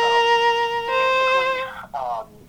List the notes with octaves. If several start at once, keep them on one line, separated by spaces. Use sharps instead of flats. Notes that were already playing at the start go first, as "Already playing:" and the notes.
Already playing: A#4
C5